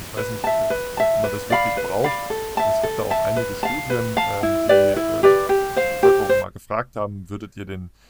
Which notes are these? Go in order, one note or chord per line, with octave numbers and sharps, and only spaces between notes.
B4
E5 A5
B4
E5 A5
B4
D5 F5 B5
B4
D5 F5 B5
A4
E5 A5
A4
E5 A5
B4
F5 A5
B4
F5 A5
E4
G4 B4 D5
E4
G4 B4 D5
G4
C5 F5
G4
C5